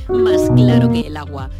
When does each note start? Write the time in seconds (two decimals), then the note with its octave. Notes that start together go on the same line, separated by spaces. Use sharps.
0.09 F#4
0.30 D#4
0.49 B2
0.70 A#3